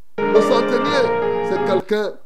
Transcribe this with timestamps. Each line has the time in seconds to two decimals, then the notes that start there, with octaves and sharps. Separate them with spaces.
0.18 D3 G#3 A#4
0.35 D5
0.53 C5
0.81 C5
0.87 A#2 F3 A#3 A#4
1.04 A#4
1.22 G#4
1.56 C3 G3 A#3 G#4